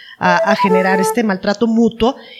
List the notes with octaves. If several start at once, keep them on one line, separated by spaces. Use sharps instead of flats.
D#5
E5
E5
B5
A4